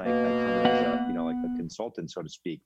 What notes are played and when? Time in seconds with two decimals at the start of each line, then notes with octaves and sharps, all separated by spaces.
0.05 B2 A#3
0.65 B3 F#5